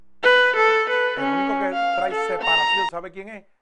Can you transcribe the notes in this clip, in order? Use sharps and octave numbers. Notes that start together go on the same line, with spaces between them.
B4
A4
B4
C#4
F5
A4
A#5